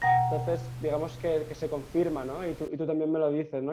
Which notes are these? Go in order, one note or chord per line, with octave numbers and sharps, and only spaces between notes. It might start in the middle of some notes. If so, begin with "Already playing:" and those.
B2 F#5 G5 A#5 A#6